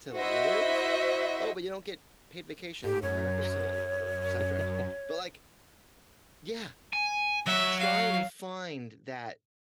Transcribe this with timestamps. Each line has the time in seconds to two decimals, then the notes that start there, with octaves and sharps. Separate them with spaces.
0.16 E4 F#4 C5 D#5 E5
2.84 G#2 G4
3.03 F#2 C#5
6.93 G#5
7.46 F#3 E5
7.79 F5